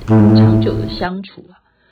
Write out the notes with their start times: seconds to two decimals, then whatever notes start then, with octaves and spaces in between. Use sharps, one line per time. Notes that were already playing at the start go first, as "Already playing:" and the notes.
0.10 A2
0.20 G#2
0.30 A2